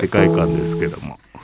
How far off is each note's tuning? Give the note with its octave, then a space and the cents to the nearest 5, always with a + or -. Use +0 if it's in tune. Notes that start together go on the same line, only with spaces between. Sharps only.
E3 +0 A4 -45